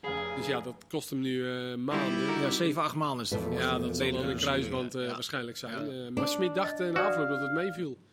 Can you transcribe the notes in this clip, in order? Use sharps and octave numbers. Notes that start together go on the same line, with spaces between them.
F1 C#3 G#4 B5
D#3 G3 C4 E4 G4
D#4 F#4 A#4
E2 B2 F3 A4 B4 E5
B4
D4
D#5
F#4 B4 D5 F5 D#6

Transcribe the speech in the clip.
Dus ja, dat kost hem nu eh, maanden. Ja, 7, 8 maanden is de verwachting. Ja, dat zal dan een kruisband eh, Ja. waarschijnlijk zijn. Ja. Maar Smit dacht na afloop dat het meeviel.